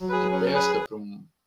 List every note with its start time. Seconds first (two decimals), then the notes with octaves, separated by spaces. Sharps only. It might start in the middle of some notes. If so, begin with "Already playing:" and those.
Already playing: F#3
0.09 G#4 B4
0.32 C#4
0.54 G#4 B4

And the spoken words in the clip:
de pesca para um,